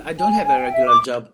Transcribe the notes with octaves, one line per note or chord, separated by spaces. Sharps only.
G#5
G#5
G5
E5
D6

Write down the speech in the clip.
I don't have a regular job.